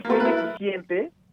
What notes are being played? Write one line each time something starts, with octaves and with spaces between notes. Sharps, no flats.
A#3
A3
A#3
B4
E4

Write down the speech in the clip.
fue ineficiente